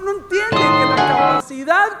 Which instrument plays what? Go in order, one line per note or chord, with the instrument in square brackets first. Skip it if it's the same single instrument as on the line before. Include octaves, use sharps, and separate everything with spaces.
[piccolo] F#6
[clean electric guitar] A2 D#3 F3 [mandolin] A5 D#6 [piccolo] C6
[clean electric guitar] D2 A3 C#4 [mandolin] G#4 F#5 [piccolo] G#5
[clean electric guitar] D#3 C#4 B4 [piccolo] E6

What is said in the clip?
no entiende que la capacidad